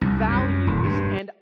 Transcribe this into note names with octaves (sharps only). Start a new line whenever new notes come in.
C2
F#2
D#1
G2